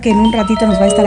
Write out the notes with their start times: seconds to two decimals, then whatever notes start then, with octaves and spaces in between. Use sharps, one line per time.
0.11 A#5
0.25 G7
0.39 E6
0.56 E5
0.71 D5
0.88 G#4